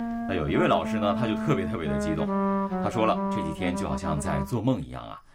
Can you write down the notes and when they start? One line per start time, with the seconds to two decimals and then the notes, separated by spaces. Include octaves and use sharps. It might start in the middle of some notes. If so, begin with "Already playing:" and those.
Already playing: A#3
0.46 G#3
0.53 A3
0.68 G#3
0.82 A3
1.83 G#3
2.17 G#3
2.27 G3
2.70 F#3
2.91 F#3
3.14 G3
3.58 F#3
3.72 G3
3.87 G3
4.01 G3
4.15 G#3
4.23 G3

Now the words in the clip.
那有一位老师呢，他就特别特别的激动，他说了，这几天就好像在做梦一样啊。